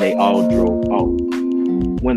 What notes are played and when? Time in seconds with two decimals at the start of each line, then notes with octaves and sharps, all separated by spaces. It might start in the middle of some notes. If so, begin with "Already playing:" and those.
Already playing: C5 D#5
0.11 A#3
0.51 F4
0.90 C4
1.28 C4
1.68 F#3